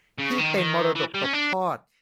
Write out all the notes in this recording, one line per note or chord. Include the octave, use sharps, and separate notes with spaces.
C#3
D#3
D#3
E3
G3
C#4
D4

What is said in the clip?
ที่เป็นมรดกตกทอด